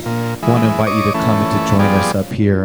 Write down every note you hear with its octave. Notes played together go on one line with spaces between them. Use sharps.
A#2
E3 G#3
C#5 D#5 D6
E3 A3 C#4
F3 G3 B3 G#4 D5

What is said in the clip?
want to invite you to come and to join us up here.